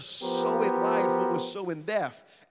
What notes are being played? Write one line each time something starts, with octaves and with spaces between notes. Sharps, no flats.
F3 B3 G4 A#4 C5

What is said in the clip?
sowing life or we're sowing death.